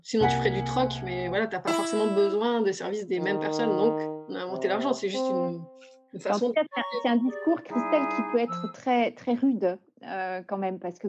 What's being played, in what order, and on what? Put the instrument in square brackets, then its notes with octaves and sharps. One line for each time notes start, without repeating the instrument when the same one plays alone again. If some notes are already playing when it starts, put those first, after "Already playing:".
[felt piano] C2 A#3 F#5 G#5 B6
[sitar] E4
[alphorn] D#3
C3
C4
[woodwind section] C#5 A#5 C#6
G4 G#4 D5
G3 D#4 E4 G#4
F3 E6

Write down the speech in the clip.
Sinon, tu ferais du troc, mais voilà, t'as pas forcément besoin des services des mêmes personnes. Donc, on a inventé l'argent. C'est juste une, c'est un discours, Christelle, qui peut être très, très rude euh, quand même, parce que